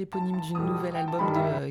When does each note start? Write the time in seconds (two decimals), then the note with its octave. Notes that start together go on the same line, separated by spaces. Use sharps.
0.13 A5
0.34 A5
0.55 E2 B2 G3 D#6
0.95 G5
1.08 A5
1.19 G2 D#3 G3 B5
1.35 E5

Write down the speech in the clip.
éponyme du nouvel album de euh,